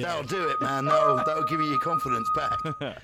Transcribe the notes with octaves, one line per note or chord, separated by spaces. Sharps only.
D#6
D#5 D6